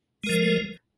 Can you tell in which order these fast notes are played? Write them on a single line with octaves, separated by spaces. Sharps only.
G#3 A#4 F3